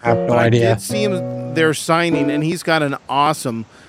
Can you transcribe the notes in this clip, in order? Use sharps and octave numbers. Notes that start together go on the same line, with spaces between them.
F3 A#4 C#5
G2
B2 C#5
D4 E4 A4 B4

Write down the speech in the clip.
I have no but I idea. did see him there signing, and he's got an awesome